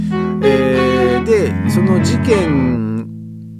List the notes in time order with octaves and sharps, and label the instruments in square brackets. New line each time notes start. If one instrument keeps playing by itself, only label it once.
[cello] E2 [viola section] F#4
[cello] E2 [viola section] G#4
[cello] E2 [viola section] F#4
[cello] F#2
G#2
[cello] F#2 [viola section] E4
[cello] E2 [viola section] D4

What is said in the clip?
えー、でその事件